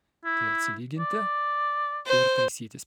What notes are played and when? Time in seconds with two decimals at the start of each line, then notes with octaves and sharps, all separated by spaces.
0.25 E4
0.99 D5
2.06 C5